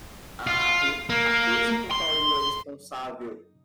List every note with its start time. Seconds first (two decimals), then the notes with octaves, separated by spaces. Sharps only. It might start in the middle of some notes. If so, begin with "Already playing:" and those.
0.47 F4
1.10 A#3
1.91 C6